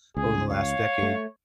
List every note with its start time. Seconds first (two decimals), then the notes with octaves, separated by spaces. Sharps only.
0.17 C#2 G#4
0.50 C#5 F5
1.03 A3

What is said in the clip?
over the last decade.